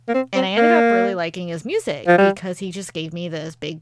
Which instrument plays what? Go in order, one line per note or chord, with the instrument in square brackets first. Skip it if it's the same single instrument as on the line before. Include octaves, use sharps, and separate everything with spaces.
[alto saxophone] A#3
C4
C4
A#3
F3
G3